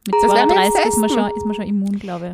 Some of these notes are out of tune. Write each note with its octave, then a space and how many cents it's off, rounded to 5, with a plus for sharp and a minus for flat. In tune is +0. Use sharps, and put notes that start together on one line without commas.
G#4 +0 A#5 +0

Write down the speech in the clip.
Mit 32 ist man, schon, ist man schon immun, glaube ich.